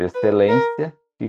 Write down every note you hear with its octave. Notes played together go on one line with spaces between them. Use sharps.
B4
A#4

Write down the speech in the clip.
excelência, que